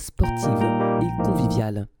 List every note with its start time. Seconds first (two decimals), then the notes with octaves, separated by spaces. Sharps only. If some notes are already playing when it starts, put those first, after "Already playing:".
0.23 A#2 G5 A#5
0.42 G3 A#3 D#4
0.61 A#2 G5 A#5
0.80 G3 A#3 D#4
0.98 A#1
1.18 A2 F3 A#3 D#4
1.36 A#1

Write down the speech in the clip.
sportive et conviviale.